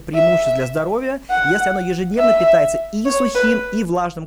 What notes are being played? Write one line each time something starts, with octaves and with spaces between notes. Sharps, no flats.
E5
F#5
E5
C#5
B4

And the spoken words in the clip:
преимуществ для здоровья, если оно ежедневно питается и сухим, и влажным